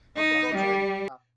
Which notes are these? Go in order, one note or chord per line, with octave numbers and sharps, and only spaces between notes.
D#4
G3